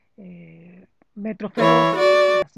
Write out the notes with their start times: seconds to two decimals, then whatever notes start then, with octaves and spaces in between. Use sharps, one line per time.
1.58 E3 C#5
1.96 F#4 D5